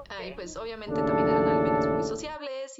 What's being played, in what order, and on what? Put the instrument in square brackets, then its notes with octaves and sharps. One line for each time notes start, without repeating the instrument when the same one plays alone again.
[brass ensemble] D#2 A2 C#3 D4 A4